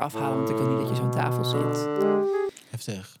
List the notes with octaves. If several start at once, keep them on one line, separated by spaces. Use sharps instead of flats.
A2
B2
D3
G#3 G4
G#4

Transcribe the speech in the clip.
afhalen... want ik wil niet dat je zo'n tafel zit. Heftig.